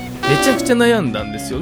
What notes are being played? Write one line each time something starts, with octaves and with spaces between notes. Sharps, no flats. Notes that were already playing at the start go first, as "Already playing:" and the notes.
C#4 E4 G4
D4 F4
C#4 E4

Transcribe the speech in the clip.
めちゃくちゃ悩んだんですよ。